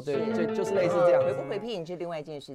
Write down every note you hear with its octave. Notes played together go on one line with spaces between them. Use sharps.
A3
A#3
A3
G3
F3
E3
F3
C#3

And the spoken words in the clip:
对，就就是类似这样。回不回聘是另外一件事情。